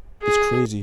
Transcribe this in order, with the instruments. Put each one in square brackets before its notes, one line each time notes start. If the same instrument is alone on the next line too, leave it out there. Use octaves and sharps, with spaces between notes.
[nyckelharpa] G#4